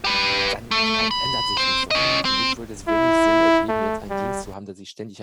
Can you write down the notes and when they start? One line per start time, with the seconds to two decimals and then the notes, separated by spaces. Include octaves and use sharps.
0.04 G4 B4
0.71 A3
1.11 B5
1.57 C4 C5
1.91 C#4 D#5
2.25 C4
2.88 E4
3.69 A3
4.10 G3